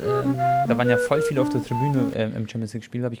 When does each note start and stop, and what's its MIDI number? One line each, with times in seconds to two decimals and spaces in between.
0.01 0.20 68
0.24 0.35 61
0.37 0.66 77
0.67 0.81 58
0.83 1.06 71
1.13 1.29 70
1.36 1.61 62
1.70 1.90 81
1.95 2.06 61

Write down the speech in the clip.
Ähm, da waren ja voll viele auf der Tribüne äh, im Champions League-Spiel, habe ich